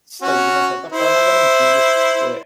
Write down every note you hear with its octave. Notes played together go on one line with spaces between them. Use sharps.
C#4 F#4
E4 C5